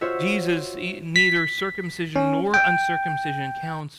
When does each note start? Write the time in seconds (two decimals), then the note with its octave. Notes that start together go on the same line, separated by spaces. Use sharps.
0.01 F4 F#4 C5 C#5 E5
1.16 B6
2.16 C#4
2.54 G5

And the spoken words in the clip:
Jesus, neither circumcision nor uncircumcision counts